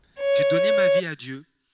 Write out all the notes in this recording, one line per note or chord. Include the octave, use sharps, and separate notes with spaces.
C#5